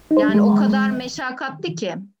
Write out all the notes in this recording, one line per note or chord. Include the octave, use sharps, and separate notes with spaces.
D#4
C5
D4
G3
G#3